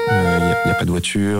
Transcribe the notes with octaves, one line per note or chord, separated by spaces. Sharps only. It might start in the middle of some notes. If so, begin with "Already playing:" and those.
Already playing: A#4
F#5
F5
A#4 F5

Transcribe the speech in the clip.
Euh, Il n'y a, pas de voiture.